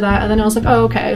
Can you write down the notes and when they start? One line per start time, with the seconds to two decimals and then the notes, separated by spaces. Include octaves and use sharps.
0.10 B1 G2
0.33 A3 F4
0.63 A#1 A#2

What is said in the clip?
that, and then I was like, oh okay,